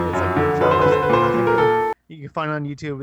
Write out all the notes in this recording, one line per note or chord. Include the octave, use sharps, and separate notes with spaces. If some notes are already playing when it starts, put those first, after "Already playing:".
Already playing: F2
F#2
D3
F#2 B4
C5
D3 B4
C5
B4
A#2 C5
B4
A#2
A#4
A#2 A4